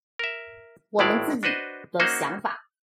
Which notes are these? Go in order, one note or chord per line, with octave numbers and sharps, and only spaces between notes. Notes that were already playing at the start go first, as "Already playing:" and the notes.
A#4 E5
G#1 A2 G#3 E4 D5 F5
D4 F#4 B4 C5 D#5
A#3 C#4 D#4 F#4 C5 F#5